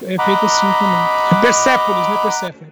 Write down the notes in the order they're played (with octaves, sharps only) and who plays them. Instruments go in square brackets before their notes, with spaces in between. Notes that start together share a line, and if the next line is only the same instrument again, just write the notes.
[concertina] D#5 F#5 A#5 B5 D6